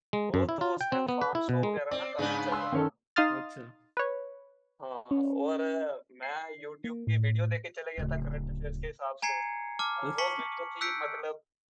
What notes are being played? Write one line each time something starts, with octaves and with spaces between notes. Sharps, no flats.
G#3
F#2
E4
F4
G5
C4
B3
B4
E4
B2
G#3
C4 D5
G#2 C#3 B3 D4
C6 E6
D#3 C#4 A4
D#4 F5 C6 D#6 F6 A6
B4 C#5
C#4
C7
A#3
A2
D1 C#3
G#5 A#5 G#6 C7 C#7
A5 D6 F6
A5 C#6 B6 C#7 F#7
E6 F#6 G6 B6 C#7 D7